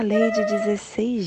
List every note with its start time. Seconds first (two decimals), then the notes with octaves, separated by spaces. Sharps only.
0.12 D#5
0.20 E5
0.35 D#5
0.49 E5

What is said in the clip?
Lei de 16